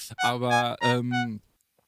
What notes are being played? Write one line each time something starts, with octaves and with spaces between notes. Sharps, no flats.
F#5
G#5
A#5
F#5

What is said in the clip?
Aber ähm,